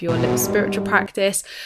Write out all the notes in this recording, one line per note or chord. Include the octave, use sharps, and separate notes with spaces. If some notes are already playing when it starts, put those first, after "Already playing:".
G#2 B2
G#2
G3